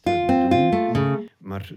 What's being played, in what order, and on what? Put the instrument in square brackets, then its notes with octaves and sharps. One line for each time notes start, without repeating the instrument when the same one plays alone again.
[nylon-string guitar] F4
C4
F4
A3
C#3